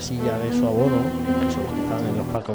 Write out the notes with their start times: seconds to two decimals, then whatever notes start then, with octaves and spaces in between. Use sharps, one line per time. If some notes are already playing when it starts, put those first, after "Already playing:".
Already playing: E2 B2
0.19 A3
0.50 B3
0.80 C4
1.26 C4
1.71 D4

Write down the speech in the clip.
silla de su abono, incluso los que están en los palcos